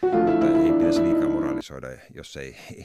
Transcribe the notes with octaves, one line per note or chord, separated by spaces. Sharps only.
F#4
D3 F3 A3 F4
E4
E4
E4
D4
D4
E4
D#4